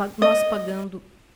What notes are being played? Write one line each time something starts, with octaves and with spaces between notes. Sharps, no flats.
D#5